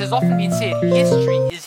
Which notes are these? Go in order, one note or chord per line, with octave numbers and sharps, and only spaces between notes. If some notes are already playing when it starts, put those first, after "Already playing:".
Already playing: C3 D5
E5
F3
F5
A#2 E5
D5
F3
C5
C3 A#4
C5